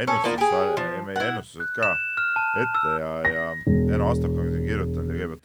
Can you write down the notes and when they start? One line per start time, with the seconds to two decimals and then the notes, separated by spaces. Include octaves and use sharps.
0.07 C#4 A4 C#5
0.24 A#3 B3 D4 F4
0.38 G4 G#4
0.77 F3
1.16 E4 F#5
1.60 F#6
1.83 E7
2.17 F6
2.36 A5
2.75 E6
3.25 A#6
3.67 E1